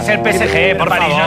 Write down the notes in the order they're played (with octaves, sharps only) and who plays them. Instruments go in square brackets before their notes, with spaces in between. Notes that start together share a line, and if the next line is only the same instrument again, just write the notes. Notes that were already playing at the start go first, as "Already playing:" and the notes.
Already playing: [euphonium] A#2
[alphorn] F4
[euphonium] G2 [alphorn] G4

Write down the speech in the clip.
Es el PSG, por París, favor.